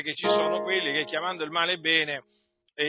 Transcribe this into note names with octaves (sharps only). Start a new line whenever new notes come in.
G#3 F4 G#4 A#4